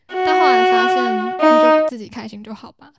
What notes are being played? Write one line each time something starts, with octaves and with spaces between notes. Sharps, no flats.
F#4
D#4